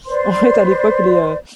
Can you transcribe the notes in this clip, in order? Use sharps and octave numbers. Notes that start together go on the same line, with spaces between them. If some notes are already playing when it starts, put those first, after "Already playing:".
B4 C5 D5 C6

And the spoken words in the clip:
En fait, à l'époque, les, euh,